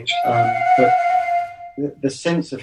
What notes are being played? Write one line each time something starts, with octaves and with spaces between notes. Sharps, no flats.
F5
F#5
F5
F#5
F5
F#5
F5
F#5
F5
F#5
F5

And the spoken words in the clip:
interesting. Um, but the, the, sense of